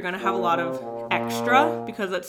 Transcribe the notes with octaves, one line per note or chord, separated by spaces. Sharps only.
A#2
C3
A#2
A#2